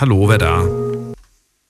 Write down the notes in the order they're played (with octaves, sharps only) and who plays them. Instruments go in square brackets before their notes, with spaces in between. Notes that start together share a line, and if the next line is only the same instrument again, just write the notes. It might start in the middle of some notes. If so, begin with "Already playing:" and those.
[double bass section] B2 A#3 [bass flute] G#4